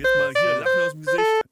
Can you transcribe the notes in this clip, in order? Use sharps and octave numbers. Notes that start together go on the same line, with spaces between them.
C5
D5
C5
C5
A4